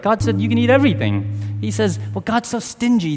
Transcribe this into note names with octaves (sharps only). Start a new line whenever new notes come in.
G#2 D4